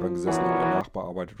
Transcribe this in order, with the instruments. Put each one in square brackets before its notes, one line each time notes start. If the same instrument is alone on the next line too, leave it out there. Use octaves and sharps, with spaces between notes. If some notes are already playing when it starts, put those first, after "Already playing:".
Already playing: [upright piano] F3
[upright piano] E3 [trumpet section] B3 D4 F#4 A#4 C#5
[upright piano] F3
E3
E3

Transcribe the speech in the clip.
dran gesessen, nochmal nachbearbeitet